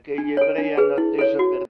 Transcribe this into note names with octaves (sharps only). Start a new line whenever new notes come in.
D4
A4 C#5
D4
G#4 B4
E4
A4 C#5
F#4